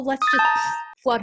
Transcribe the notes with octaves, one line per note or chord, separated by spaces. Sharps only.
D#6
A6
G6
A5
A#5